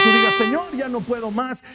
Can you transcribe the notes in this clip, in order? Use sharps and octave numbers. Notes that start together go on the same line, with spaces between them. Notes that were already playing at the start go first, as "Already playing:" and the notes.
Already playing: G4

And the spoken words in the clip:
tú digas, Señor, ya no puedo más.